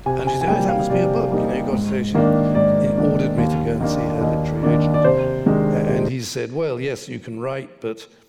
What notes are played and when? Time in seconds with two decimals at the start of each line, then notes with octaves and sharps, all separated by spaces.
0.06 C3 G#5
0.27 G#5
0.41 G#5
0.47 G3 A#3 D#4 G5
0.68 F5
0.90 C3 D5
1.31 G3 A#3 D#4
1.73 G#2
2.15 D#3 A#3 D4
2.55 G#2 D5
2.98 D#3 A#3 D4
3.38 D#2
3.81 D#3 A#3 D4
4.21 D#2 D#5
4.63 D#3 A#3 D4
4.94 D5
5.04 C3 C5
5.46 D#3 G#3 D4
5.87 C3